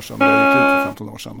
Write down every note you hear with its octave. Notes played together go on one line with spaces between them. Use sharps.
C#4